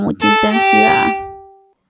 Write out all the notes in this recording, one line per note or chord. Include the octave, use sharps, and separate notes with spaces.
A4
G4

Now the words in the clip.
mucha intensidad